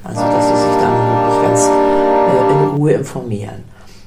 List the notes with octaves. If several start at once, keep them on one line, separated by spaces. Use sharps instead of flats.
G3 A#3 D4 D#4